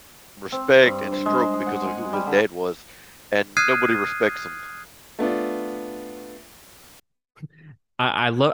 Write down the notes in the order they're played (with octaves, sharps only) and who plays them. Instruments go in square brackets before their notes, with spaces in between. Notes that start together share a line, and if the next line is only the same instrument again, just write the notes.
[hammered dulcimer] C4
G2
C5
G#3
G#4
F#5
G#5
G3
D3
[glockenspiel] D#6 F6 F#6 G#6 C7 D#7
[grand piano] A3 B3 D4 F4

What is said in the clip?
respect and stroke because of who his dad was, and nobody respects him. I, I love.